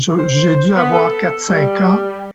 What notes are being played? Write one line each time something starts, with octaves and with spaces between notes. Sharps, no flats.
C5
B3
A4
G3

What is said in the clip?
j'ai dû avoir 4-5 ans